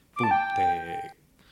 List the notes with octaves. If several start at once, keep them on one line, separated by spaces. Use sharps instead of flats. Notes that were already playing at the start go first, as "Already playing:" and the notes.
D6
A5
G5